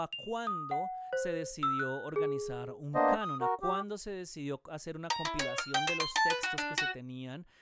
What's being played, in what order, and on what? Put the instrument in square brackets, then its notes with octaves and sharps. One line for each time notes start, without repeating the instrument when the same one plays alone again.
[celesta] F7
D#6
F#5
C5
E6
F#6
G#4
[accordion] A#3 B3 D4 C5 D#5
D#6
F#4 A#4
G4
[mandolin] A#5
E4
C#5
F6
G5
C5
C6
A5
B4
F#4
D4
F#4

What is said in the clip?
a cuándo se decidió organizar un canon, a cuándo se decidió hacer una compilación de los textos que se tenían